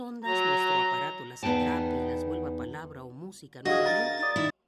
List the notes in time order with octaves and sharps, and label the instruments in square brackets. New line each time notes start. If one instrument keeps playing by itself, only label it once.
[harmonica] F#3 A#5
[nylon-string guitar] E2 B3 D#4 G5 A5
[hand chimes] D4 F5 [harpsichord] F#4 G#4 [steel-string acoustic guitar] D#5 [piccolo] A#6
[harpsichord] A#4 [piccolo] A6
[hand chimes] D5 D6 D#6
[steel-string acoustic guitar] D#3 E4